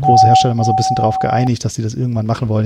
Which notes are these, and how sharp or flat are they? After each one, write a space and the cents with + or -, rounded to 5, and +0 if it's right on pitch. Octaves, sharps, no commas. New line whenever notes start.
F#5 +40
F#5 +45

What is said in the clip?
große Hersteller mal so ein bisschen drauf geeinigt, dass sie das irgendwann machen wollen.